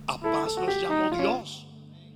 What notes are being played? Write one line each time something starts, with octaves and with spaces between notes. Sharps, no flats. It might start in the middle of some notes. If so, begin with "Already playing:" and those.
E4 A4
A4
F#4
G4
D#4
F4
C#4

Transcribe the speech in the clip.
A paz nos llamó Dios.